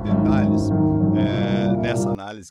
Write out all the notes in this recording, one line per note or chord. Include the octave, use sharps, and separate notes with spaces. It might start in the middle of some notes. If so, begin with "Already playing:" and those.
Already playing: G#1
F#2 D#3
G#1
F#2 D#3
G#1
F#2 D#3
G#1
F#2 D#3
C2
A#2 G3 A#3
C2
A#2 G3 A#3
C2
A#2 G3 A#3